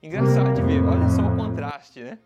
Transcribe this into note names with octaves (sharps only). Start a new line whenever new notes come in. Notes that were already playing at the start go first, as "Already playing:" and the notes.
C3 G3 A#3
F2 A2